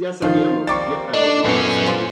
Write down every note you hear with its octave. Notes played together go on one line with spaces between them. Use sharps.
D#3 F3 F4
G3 A#3 C4 C#6 D6 A6
D4 A4 D5 D#5
F#2 A#2 B3 C#4
F4 C5